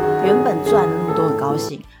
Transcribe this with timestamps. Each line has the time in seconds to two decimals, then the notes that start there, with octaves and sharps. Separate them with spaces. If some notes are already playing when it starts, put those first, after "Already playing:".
Already playing: F#2 D#3 F#4 G#4
0.23 F#2 G#4
0.66 D#3 G#4
1.08 A2 A4
1.50 E3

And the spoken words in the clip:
原本赚了那么多，很高兴。